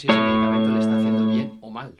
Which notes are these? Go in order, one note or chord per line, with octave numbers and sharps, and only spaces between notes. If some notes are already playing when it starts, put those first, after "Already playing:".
A2 C#5